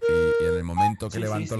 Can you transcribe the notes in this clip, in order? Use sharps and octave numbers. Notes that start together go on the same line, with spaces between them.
A#4
G#5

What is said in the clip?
y- y en el momento que Sí, levantó sí.